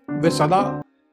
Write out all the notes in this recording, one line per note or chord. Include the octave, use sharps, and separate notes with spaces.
D3 D4
D2 C4
D2
D3 C4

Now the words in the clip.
वह सदा